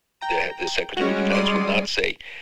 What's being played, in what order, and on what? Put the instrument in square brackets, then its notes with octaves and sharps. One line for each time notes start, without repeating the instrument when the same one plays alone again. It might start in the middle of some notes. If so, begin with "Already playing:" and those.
[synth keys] G5 A#5
[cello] G3 G#3 [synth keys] C#4 F#4
[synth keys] D5 C6 D#6